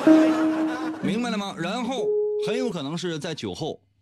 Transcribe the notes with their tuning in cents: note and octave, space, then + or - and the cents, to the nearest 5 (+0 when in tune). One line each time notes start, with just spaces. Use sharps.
D#4 +25
G3 -30
G#4 +15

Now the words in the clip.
明白了吗？然后很有可能是在酒后。